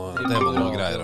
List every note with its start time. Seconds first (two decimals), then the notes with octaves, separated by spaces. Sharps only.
0.17 F6
0.25 C4 D#6
0.35 C6
0.41 G4 D6
0.57 C4 D#6